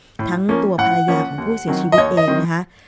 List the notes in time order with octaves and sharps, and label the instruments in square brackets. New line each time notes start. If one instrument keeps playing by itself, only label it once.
[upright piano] A2
F3 A#3 C#4
A2 F#5
F3 A#3 C#4
D#2
D#3 F#3 C4
D#5
D#2 C#5
D#5
D#3 F#3 C4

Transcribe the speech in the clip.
ทั้งตัวภรรยาของผู้เสียชีวิตเองนะคะ